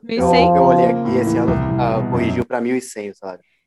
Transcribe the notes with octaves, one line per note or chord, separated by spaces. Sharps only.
F2 F3
F2
C#3
A#3
A2
E3
C2
C2
B2
F#2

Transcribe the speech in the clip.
1.100? Eu, eu olhei aqui esse ano, uh, corrigiu para 1.100 o salário.